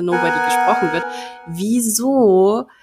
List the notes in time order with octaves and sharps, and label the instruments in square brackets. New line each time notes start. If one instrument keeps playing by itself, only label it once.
[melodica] B3 A#4 F#5 G#5